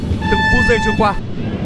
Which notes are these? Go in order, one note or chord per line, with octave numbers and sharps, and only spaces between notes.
A5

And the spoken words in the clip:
từng phút giây trôi qua